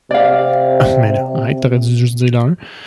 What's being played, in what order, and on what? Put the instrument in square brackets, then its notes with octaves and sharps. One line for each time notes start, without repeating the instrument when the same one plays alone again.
[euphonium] C3 [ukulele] D5 F5